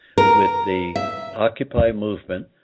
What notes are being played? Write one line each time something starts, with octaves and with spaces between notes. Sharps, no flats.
A#4
E5